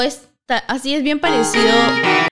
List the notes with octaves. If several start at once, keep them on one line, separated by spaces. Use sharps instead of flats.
D#3 G#4
C3 G#4 A#4
D#3 E3 D4 F#4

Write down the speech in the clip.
Es, así es bien parecido